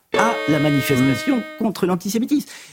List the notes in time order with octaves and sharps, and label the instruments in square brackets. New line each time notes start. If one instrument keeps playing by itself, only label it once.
[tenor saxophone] D#4 [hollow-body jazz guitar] A4 C#5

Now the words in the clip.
à la manifestation mm. contre l'antisémitisme.